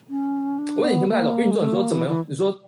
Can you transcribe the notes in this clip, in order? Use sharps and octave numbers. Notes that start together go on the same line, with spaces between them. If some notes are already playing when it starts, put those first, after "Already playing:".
C#4
D4
B3
A#3
G#3
A3
A#3
E3
E3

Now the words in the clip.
我有点听不太懂运作。你说怎么用？你说